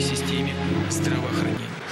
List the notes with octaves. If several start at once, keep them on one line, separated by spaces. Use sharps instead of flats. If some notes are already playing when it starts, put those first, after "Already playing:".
Already playing: F2 C#3 F3 G#4
G2 D3 F3 E4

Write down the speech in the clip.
системе здравоохранения.